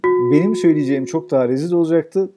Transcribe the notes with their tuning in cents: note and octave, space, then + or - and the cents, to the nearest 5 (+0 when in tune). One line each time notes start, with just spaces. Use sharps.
F#4 -35